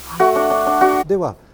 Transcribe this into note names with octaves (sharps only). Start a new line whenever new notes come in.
A3 F#4
D4
D4
D4
D4 F#4